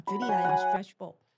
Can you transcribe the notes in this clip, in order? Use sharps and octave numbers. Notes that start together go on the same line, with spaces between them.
F#3 B5
F#5
F#3 G#5
F#3 F#5 G#5